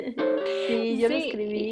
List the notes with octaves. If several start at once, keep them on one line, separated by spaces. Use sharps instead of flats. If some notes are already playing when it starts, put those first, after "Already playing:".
D#4 A4 C5 C#5
G4 C#5